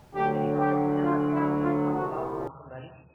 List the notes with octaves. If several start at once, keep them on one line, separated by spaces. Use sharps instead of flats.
D2 D3 F#3 G4
G4
F4
E4
F4
C2 A#2 F3 F#4